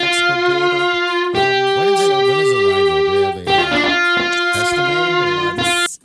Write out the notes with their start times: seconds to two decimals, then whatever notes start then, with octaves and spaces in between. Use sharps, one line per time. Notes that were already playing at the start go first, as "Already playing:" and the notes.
Already playing: F4
1.35 G4
3.47 G4
3.59 F4
3.71 D4
3.84 F4
4.17 F4
5.58 F4